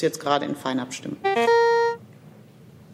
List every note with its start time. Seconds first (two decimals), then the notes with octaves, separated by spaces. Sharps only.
1.24 G4
1.36 A#3
1.47 A#4